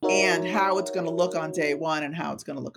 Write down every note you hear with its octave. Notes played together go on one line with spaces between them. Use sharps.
D#4 F#4 A#4 C#5 E5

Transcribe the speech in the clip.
and how it's going to look on day one and how it's going to look